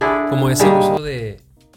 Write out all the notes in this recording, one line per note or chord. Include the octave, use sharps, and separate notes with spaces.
D3 D4 E4 G#4
G#2 G3 G#3 A#3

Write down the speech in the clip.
como ese uso de,